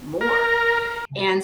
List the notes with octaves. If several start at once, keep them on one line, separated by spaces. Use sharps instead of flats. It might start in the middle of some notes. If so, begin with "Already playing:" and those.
A#4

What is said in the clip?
more. And